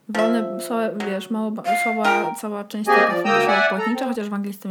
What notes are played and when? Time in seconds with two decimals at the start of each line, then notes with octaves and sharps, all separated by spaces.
0.15 F3 E5
1.00 F#3
1.66 F5
2.04 F4 A#4 G5
2.88 A#3 C4 G4 G#4 D#5 G#5
3.08 F3 D5
3.25 D2 A#3 G5 A#5 D#6 E6
3.48 D5 E5 F#5 G#5
3.79 A4 A#5
3.94 C4